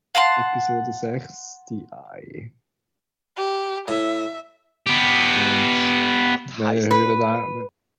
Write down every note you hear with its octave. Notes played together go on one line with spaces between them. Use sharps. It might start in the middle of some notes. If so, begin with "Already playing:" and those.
F5 F#5 A5 C6
G4
A2 E5
B3 G4
B4